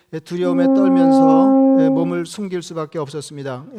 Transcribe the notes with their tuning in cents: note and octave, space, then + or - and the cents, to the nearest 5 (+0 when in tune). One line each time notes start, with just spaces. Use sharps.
C4 +40